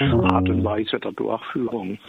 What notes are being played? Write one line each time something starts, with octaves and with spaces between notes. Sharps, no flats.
C#3
F2
A#2
F#3
F#2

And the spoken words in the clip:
Art und Weise der Durchführung.